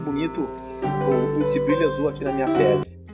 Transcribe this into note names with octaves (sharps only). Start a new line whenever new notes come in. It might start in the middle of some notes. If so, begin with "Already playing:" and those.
Already playing: C3
D3 G3 G4
B4
A4
B4
C5
G4
E4
D3 G3 F#4